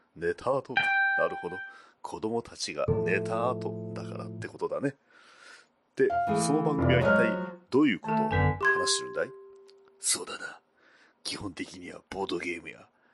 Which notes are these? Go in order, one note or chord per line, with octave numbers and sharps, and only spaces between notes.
G5
A2 F3 A4
F5
E3 A3 G#4
F1 F4 D5
F3 F#3 G#3 C#5 D#5 F6
D#3 A3 A4 A5
G#1 F#2 D3 B3 B4 G#5 B6
G4 C6 G#6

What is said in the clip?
ネタアートか。なるほど。子供たちがネタアートだからってことだね。で、その番組は一体どういうことを話してるんだい？そうだな。基本的にはボードゲームや